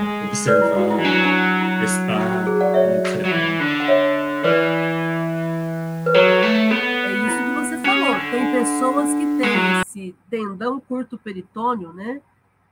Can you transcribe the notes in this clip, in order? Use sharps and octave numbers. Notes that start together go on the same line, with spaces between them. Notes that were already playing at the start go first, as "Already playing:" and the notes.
Already playing: G#3
B4 D5
E4
F#4
E4
E3
F#3 D4
E4
D4
E4
E4
F#4
G#4
D5 F#5
C#5 E5
F#3
E3
D3
F#5
C#5 E5
E3 B4 D5
B4
F#3 A4 C#5
A3
B3 A4
E4
C#4
D3
D4
D4
G#3
F#3 E4